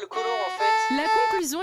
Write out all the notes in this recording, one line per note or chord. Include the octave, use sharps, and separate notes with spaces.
F#4
A4
A4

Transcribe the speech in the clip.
le color en fait. La conclusion